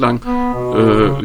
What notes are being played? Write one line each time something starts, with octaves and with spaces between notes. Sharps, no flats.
B3
B2
C#3